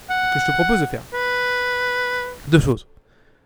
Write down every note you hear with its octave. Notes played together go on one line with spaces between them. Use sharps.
F#5
B4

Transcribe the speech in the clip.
Que je te propose de faire. Deux choses.